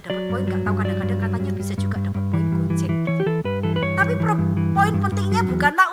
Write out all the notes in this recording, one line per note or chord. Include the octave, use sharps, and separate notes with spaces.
F#3 D5
G2
F#3
G2
F#3 D5
G2
F#3
G2
G2
G2
G2
G2
E3
G2
E3
E3
E3 C#5
G4
E3 A4
G2 B4
E3 A4
B4
G2 C#5
E3
E3
G2
E3
G2
G2
G2
F#3
E2